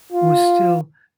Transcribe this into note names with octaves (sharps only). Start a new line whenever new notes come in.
F4